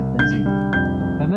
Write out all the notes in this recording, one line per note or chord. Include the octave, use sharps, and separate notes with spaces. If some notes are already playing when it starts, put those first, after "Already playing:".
Already playing: C2
D3 G6
G3
F2 G6
F2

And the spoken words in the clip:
التنزيه فما